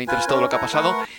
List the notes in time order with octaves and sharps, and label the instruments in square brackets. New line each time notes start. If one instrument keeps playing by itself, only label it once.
[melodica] F4 B4 G#5
C#4 A#4
E4 A4 F#5 A#5
A3 A#4 B4 F#5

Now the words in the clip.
interés todo lo que ha pasado.